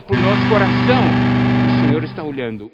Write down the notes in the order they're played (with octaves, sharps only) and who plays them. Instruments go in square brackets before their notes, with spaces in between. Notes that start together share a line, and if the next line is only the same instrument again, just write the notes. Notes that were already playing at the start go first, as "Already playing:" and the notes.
[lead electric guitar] B2 G3